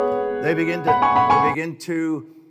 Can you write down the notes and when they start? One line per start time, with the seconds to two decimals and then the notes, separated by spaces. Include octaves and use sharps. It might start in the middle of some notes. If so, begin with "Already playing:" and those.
Already playing: B3 G#4 B4 C#5 F#5
0.87 F#5 B5
1.02 G#5 C#6
1.16 F#5 B5
1.30 G#5 C#6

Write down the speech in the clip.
they begin to, they begin to